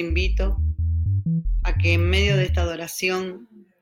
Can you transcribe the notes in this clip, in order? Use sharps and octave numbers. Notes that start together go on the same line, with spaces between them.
D2
G#1
D#2
E2
G2
E3
E1
E1
F#2
D#2
C#3
D#2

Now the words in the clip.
invito a que en medio de esta adoración